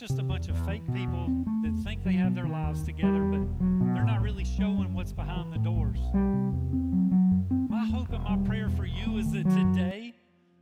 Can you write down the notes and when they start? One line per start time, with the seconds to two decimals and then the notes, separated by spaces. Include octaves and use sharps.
0.10 C3
0.30 E2
0.50 E2
0.68 E3
0.88 B2
1.08 E2
1.27 C4
1.47 A3
1.65 E2
1.85 F#1
2.05 F#3
2.24 B2
2.44 D#3
2.63 D#2
2.83 D#2
3.03 G3
3.22 E2
3.41 E1
3.60 F#3
3.81 B2
3.99 A2
4.19 B1
4.38 B1
4.58 G3
4.78 F#2
4.97 G1
5.17 G1
5.36 E3
5.55 A2
5.75 B1
5.95 B1
6.14 G3
6.33 C3
6.53 E2
6.73 C4
6.93 F#3
7.11 F#3
7.31 F#2
7.51 C4
7.70 A3
7.89 E2
8.09 E1
8.29 G3
8.48 B2
8.67 E2
8.87 E1
9.07 A3
9.26 D#3
9.45 F#3
9.64 F#2